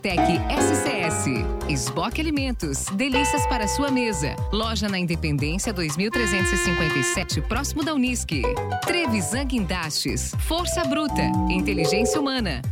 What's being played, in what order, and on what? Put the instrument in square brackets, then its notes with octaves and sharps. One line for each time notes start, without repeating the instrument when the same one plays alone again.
[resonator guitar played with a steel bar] A3 F#5 G5 [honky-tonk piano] D#4 E4
[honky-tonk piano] G3 F4 G#4 [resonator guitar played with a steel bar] B3 C#4 C5
[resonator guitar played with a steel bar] G#3
[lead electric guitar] B4 A5
[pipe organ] F4
[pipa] B4
G#4
F#5
G3
E4
D3
[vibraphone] E5
F#3 D#4 F#5 A5
D4
G#4 A4 B4 C5 F#5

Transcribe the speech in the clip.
SCS. Esboque Alimentos. Delícias para sua mesa. Loja na Independência 2357, próximo da Unisque. Trevisan Guindastes. Força Bruta. Inteligência Humana.